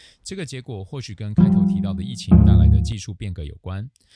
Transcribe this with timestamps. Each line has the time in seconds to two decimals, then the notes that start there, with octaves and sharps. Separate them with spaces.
1.38 F3 G3
2.31 D2 G#2 F3 G#3